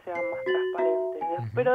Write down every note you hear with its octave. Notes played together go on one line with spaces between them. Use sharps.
C5 C7
F#4 A6 F#7
F#4 E5 A#5
G#5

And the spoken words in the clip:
sean más transparentes, pero